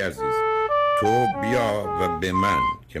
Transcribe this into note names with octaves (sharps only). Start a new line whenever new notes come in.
A4
D5
G5
C#4
G#4
C6